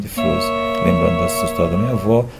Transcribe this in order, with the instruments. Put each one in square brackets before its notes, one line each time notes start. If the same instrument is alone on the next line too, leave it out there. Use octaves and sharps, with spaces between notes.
[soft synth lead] A#3 [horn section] A#4 C#5 E5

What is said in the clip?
de Flores. Lembrando dessa história da minha avó,